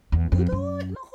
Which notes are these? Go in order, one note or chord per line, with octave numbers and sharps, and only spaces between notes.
E2
F2
F#2